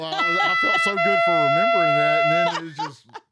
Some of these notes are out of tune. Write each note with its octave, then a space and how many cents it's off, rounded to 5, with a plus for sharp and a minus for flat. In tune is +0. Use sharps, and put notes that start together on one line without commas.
E5 +15
E5 +45